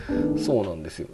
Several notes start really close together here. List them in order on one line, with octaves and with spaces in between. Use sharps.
D4 B3 A3 D#3